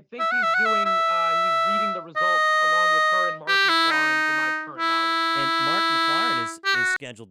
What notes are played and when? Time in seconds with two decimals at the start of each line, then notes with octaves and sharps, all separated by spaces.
0.19 E5
0.31 F#5
0.43 E5
0.54 F#5
0.66 E5
0.85 E5
2.16 D#5
3.48 G4
3.69 E4
3.91 D#4
4.78 E4
6.65 G4
6.75 F#4